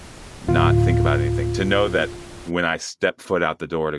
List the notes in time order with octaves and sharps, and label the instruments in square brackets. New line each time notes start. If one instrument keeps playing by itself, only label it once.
[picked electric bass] D1 [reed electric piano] F4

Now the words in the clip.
not think about anything, to know that when I step foot out the door to